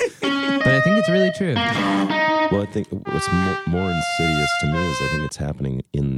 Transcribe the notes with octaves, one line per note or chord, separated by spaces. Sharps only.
C#4
D#5
A#3
B1 G2
D#4
G4
F5
C5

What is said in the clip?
but I think it's really true. Well, I think what's more, more insidious to me is I think it's happening in